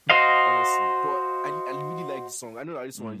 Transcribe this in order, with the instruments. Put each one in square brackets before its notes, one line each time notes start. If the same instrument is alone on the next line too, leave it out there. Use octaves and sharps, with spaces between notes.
[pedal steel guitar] F#4 C5 D#5 F5